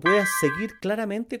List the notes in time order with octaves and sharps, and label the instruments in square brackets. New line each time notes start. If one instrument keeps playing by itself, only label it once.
[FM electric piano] C6 D6 G6 G#6 B6